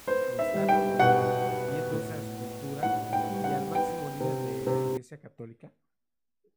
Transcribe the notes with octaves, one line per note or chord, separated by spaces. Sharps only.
B3 C5
E5
G3
G5
B2 F#5
B3
A2
B3
A2 F#5
G5
G3
F#5
B3 G5
C3
C3